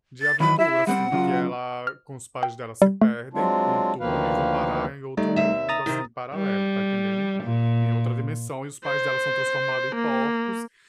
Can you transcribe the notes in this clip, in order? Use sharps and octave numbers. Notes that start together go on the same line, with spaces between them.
A6
D#3 E3 F#3 B5
E4 E5
G3 B3 C4 F#5
C#3 F#3 F4
F6
G5
G3
A3
F#3 G#3 C4 D4 F4
D2 D#3 F3 A#3 B4 F5
G3 A3 D#4 D5
D#2 E5
A#5 D#6 A6
C3 D#3
G3
A#2
C5
A#3